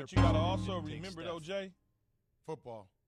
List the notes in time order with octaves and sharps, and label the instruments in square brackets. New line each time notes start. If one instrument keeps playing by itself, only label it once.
[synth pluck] B1 G#2 C#4 C6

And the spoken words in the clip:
But you got to also remember though, Steph. Jay. Football,